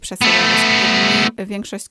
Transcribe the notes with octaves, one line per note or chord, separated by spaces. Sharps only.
A3 B3